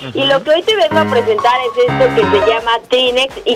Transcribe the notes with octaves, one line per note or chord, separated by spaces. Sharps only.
G#2
C#6
C#2
F#2
D#5